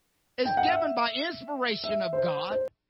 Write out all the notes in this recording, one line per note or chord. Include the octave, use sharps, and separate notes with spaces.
G5
F#5
E5
E5
C5
C5